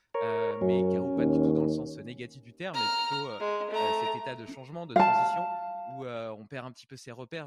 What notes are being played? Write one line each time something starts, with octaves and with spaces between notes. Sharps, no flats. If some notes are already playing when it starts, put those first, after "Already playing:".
A#4 C#5
F#2 C#4
D#2
A#5 F6
G#3
A3 A#5
F5 A5